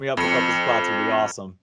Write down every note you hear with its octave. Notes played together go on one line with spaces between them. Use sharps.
F2 C#7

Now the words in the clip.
me up a couple spots would be awesome.